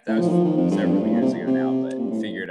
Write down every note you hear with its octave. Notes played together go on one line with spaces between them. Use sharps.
A2
F3
D#3
F3
D#3
F2
G2
F2
G2
A2
A#2
C3
C3
A#2
G2
A2